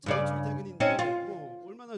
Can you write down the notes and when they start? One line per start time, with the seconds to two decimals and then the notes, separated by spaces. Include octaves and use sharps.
0.06 G2 C#3 D5
0.80 C4 C#4 D#4
0.99 F4